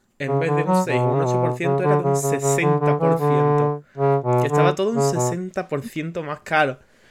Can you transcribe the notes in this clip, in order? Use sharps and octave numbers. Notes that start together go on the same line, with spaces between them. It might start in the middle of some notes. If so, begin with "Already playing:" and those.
C#3
D3
F#3
B2
C#3
B2
C#3
D3
C#3
C#3
C#3
D3
D3
E3
D3
C#3
B2
D3
C#3
B2